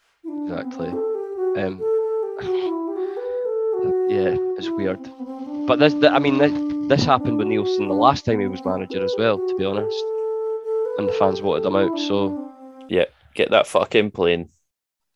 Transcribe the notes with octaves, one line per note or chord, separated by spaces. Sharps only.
E4
D4
C4
B3
C4
A4
G4
F#4
A4
A4
G4
F#4
F#4
E4
G4
F#4
G4
B4
A4
F#4
E4
C4
C4
B3
C4
C4
D4
B3
C4
D4
F#4
F#4
D4
B3
C4
B3
C4
B4
G4
F#4
G4
A4
A4
B4
A4
G4
A4
E4
D4
D4
C4